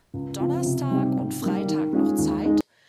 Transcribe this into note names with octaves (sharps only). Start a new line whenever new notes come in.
C#2
C#3 F3 C4 F4
C3
G3 C4 D#4 G4
G#2
G3 A#3
D#3
G#3 C#4 F4 G#4
D#2
G#3 D#4